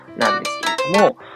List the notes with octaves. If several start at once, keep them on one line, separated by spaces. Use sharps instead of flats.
F#4 D5
D5
E4 A#5
C5
A3 F#6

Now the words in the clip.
なんですけれども、